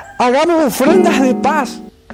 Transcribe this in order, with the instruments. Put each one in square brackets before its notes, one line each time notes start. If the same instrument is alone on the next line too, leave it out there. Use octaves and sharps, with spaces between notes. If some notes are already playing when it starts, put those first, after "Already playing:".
[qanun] F#3 G#4 [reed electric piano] G#3 A#3 D#4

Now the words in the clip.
hagamos ofrendas de paz,